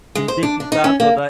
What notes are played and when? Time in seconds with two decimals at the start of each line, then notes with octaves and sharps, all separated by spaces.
0.15 G#3
0.28 C5
0.43 D4
0.60 D4
0.72 D#4
0.84 C#4
1.00 A#3